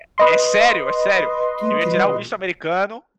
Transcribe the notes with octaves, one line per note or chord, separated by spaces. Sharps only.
B4 D#5 C6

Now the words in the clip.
É sério, é sério. Que eu ia tirar o visto americano